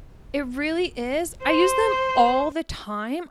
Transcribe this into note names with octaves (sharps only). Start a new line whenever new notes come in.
C5